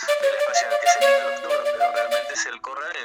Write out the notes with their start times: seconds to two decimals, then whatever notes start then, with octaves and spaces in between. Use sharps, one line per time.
0.08 D5
0.23 C#5
0.40 D5
0.54 F5
0.71 D5
0.86 F5
1.01 C#5
1.50 D5
1.65 D5
1.80 F5
1.96 D5
2.11 D5